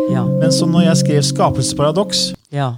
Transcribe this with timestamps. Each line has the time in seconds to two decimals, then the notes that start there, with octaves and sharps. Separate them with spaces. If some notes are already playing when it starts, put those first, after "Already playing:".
Already playing: D#4 C5
0.09 F#3
0.26 C#3
0.43 C4
0.59 D#4
0.76 F#3
0.93 C#3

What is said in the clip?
Ja. Men så når jeg skrev 'Skapelsesparadoks', Ja.